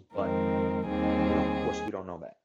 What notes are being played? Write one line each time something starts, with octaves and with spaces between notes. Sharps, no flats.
F2 D#3 G#3 C4 A#4
D#2 D#3 G3 C4 G#4